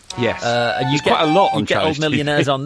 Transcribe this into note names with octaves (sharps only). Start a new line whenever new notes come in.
F#3
F#5
A5
G5